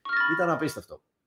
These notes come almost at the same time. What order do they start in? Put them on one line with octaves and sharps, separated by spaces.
C#6 F6 A#6 A6 B5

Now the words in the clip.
ήταν απίστευτο.